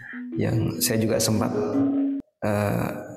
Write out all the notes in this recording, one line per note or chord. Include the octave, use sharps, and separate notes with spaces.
B3
E4
E4
B3
C#5
C#5
B3
G#4
C#4
C#4